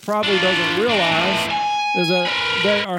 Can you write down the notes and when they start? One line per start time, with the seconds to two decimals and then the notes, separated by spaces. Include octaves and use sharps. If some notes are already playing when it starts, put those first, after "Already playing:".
0.23 D4 F4
0.90 D4 D#4
1.12 C#2 A2
1.51 G#5
2.26 A#4 B4